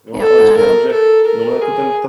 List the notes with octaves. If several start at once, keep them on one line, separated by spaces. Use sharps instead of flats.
A4
A#4
A4
A#4
G#4